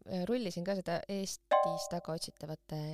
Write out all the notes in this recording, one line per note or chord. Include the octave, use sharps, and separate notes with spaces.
D5 D#5 F#5 G5 C6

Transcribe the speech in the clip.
rullisin ka seda eest Eestis tagaotsitavate